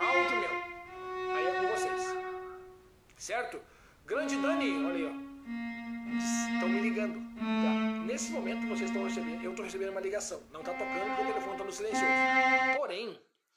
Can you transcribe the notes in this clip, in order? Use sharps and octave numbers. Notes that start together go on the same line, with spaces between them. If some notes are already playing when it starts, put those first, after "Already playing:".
Already playing: F4
F#4
C#4
A#3
A#3
A3
A#3
C4
C4